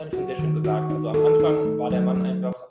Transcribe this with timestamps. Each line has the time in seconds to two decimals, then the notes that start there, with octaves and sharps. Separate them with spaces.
0.13 F#4
0.39 D#3
0.64 F#4
0.90 D#4
1.14 A4
1.40 D#4
1.65 A3
1.90 F#3
2.16 F#3